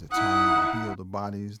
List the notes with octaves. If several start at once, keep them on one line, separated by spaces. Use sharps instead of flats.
D#4 E4 F#5 D#6